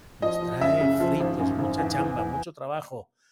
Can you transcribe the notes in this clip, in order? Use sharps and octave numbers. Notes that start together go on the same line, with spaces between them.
F3 D#5
F3
F#2 E5
C#3
F3
G#1
F#2
G#1
E2
E2
E2